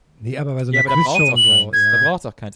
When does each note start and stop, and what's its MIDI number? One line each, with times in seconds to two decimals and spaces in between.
0.74 0.87 95
0.88 1.06 83
1.15 1.31 99
1.36 1.59 102
1.73 2.07 92